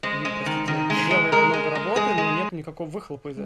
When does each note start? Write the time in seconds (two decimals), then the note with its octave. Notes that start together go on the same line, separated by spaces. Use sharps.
0.03 G#3 C5
0.25 G#3
0.46 D#3
0.68 D#3
0.90 G#3
1.11 G#3
1.32 G#3 A#4
1.54 G#3
1.75 G#3
1.96 G#3 G#4
2.18 G#3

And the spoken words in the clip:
простите, делает много работы, но нет никакого выхлопа из этого?